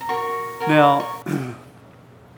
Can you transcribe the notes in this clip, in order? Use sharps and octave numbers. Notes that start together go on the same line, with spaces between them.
A#5
F#4 A#4 C#5 C#6
F#4 A#4 C#5
C#6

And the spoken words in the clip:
Now,